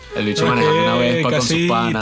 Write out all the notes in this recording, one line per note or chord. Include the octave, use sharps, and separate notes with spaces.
G#4
B4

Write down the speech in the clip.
el bicho Bueno, manejando una vespa con sus casi panas.